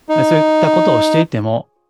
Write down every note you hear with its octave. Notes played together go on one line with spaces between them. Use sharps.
D#4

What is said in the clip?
そういったことをしていても、